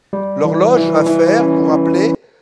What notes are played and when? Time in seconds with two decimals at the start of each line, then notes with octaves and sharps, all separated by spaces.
0.13 G3
0.44 E3
0.76 E3
1.07 E3
1.39 C#4
1.70 E3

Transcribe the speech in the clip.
L'horloge va faire, vous vous rappelez,